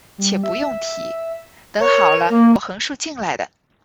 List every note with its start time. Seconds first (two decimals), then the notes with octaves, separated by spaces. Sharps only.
0.18 G3
0.44 E5
1.80 A#4 C#5
2.30 A#3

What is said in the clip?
且不用提。等好了，我横竖进来的，